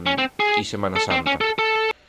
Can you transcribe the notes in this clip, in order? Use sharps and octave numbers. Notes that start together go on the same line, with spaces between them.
C#4
C4
G#4
A4
C4
C#4
A4
A4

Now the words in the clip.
y Semana Santa.